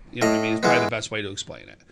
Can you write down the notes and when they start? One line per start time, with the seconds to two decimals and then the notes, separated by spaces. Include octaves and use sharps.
0.22 A2 D#5
0.63 E3 G#3 B3